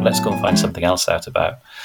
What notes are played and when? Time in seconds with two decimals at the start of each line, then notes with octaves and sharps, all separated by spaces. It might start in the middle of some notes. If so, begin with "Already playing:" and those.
Already playing: A2 F#3 B3
0.11 A5
0.31 G#5
0.47 G#5
0.51 E3 G#3 C#4 G5